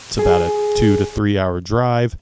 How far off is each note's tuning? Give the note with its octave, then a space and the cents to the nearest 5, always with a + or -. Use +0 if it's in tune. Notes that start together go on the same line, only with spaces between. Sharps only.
G#4 +10